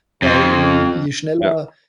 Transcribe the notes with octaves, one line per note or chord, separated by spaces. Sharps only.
F2